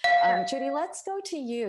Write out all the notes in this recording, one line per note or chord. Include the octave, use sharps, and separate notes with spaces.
F5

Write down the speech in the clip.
Um, yeah. Judy, let's go to you.